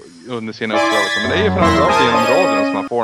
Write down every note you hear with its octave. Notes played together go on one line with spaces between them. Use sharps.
E4 D5 G#5 C6 D6
G#6 A6 B6
F#2
E2 A#2 E4 E5 C6 A#6
A#4 C5 G#5 A5 D#6
C#4 D#5 D#7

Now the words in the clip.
under sina uppdrag och så, men det är ju framförallt genom radion som man får